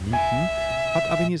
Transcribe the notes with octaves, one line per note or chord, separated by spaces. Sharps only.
E5 G#5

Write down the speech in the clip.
Mythen hat Avenir